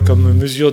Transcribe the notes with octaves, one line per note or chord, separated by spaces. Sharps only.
F#2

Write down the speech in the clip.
comme mesure